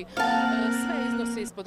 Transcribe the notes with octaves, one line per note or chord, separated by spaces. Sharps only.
A#3 C4 A#4 F5 F#5 A5 F#6